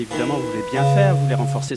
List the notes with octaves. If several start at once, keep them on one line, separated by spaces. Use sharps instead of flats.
D#3 E3 B4
C#3